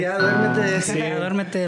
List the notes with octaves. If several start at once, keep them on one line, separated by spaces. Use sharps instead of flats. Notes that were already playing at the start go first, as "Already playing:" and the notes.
B2 E3 F#3 C#4 F#6